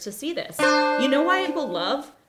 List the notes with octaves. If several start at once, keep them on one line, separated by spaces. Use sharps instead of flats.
D4 C5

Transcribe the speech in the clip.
to see this. You know why people love